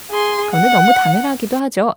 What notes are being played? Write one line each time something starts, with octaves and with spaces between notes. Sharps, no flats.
G#4 C6
F#5